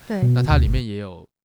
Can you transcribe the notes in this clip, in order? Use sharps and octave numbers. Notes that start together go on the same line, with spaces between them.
B2
D2
G1